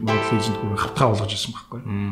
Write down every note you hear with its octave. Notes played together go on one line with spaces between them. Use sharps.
E4 G4 A4 C5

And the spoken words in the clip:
Монголын эзэнт гүрэн хавтгаа болгож исэн байхгүй.